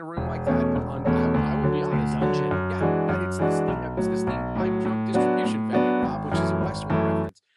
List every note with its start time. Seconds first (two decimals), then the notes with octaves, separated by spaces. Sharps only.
0.17 E1
0.47 E2 B2 A3 C#4
0.75 E1
1.05 E2 B2 A3 C#4
1.34 D2
1.63 D3 F#3
1.92 D2
2.21 D3 F#3
2.51 F#2
2.81 E3 G#3 D4 F#4
3.09 F#2
3.39 E3 G#3 D4 F#4
3.68 B1
3.97 A2 F#3
4.27 B1
4.56 A2 F#3
4.85 A2
5.14 F#3 B3 D4 F#4
5.43 A2
5.73 F#3 B3 D4 F#4
6.02 G#1
6.32 F#2 E3 A3 E4
6.60 G#1
6.89 F#2 E3 A3 E4